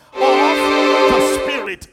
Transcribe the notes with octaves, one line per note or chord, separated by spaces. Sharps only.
D4 G4 A4 C5 D#5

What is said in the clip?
of the Spirit,